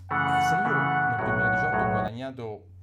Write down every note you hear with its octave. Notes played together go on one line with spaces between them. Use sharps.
C#3 E3 A3 F#5
C#3 E3 A3 F#5
B1 A2 F#3 F#5
B1 A2 F#3